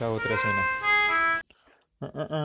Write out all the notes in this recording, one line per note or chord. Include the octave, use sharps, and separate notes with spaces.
A#4
C5
G#4
E4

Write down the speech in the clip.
a otra escena.